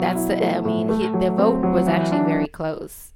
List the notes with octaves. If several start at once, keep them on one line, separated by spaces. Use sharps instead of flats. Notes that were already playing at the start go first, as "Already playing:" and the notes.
Already playing: B2 F#3
E4
A3
A2
A3
F#3
C4
F#3
E3
D4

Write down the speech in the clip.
That's the. I mean, he, the vote was actually very close.